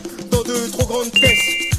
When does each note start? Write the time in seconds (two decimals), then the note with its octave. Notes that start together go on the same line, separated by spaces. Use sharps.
1.16 F7
1.23 C7
1.29 D7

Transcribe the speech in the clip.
dans de trop grandes tests.